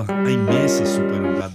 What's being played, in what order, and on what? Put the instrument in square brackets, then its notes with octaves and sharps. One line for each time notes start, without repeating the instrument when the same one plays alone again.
[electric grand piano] G3
C#4 F4 A#4 D#5
G3
C#4 F4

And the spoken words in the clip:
a, a imensa superioridade